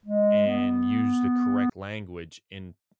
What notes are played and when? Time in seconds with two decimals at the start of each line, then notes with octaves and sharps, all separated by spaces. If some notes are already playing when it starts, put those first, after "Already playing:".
0.06 G#3
0.47 B3